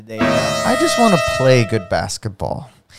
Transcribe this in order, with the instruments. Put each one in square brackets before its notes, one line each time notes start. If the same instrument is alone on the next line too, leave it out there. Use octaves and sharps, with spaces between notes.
[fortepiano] D#2 A2 C#5 [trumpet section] D#5 E5